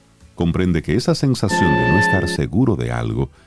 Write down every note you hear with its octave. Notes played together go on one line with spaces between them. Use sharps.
F3 G#3 C#4 A5